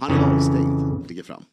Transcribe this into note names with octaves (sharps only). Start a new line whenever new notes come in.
F2 C#3 E3 C#4